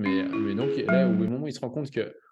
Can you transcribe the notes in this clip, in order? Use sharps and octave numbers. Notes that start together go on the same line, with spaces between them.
C#4
E4
G#4
F#3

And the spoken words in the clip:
Mais, mais donc là, au moment, il se rend compte que